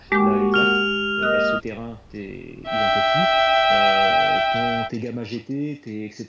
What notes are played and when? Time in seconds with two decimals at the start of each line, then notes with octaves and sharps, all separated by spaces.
0.12 G#3 A#3 F#4 G4 D6
0.54 F6 F7
1.23 A#3 D#5 F#6
2.69 E5 G5